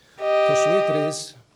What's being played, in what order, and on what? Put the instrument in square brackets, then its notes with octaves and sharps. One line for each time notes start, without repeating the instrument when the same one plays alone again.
[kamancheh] G4 D#5